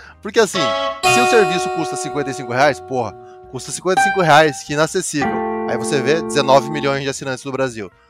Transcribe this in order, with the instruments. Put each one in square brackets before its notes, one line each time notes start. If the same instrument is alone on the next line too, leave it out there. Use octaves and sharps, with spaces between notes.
[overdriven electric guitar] C#4 C#5 [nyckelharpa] E5
[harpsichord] F#4 D#5 F5
[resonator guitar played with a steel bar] G5
[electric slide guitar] A3 F4 G4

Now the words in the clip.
Porque assim, se o serviço custa 55 reais, porra, custa 55 reais, que inacessível. Aí você vê 19 milhões de assinantes do Brasil.